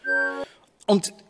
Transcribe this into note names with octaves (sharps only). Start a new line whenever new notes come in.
C#4 F#4 A#4 C#5 G6